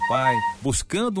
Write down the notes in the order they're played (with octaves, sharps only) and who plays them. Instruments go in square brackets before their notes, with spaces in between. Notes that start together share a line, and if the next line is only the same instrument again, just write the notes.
[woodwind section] A#5
E5
A#5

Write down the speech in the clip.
Pai, buscando